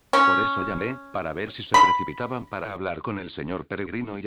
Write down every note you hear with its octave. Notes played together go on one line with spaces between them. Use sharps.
C#4
B5